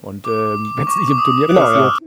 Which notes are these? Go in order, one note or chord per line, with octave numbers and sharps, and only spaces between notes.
D6
C#6
D6
D#6
F#6
F6
E6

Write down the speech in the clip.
Und ähm, wenn es nicht im Turnier genau, passiert, ja.